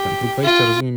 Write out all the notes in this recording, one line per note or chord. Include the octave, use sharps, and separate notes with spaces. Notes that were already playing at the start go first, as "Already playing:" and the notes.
Already playing: G4
F4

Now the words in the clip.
Ten próg wejścia rozumiem